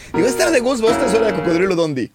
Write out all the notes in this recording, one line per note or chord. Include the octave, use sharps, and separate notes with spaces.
B2 A#4
F#2 C#3 F#3 A#3 E4